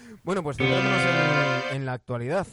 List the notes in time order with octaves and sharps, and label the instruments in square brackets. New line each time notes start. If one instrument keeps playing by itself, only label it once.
[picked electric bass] C3 [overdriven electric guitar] B3 [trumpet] F4 [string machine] C5 D5 G6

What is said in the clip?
Bueno, pues centrémonos en, en la actualidad.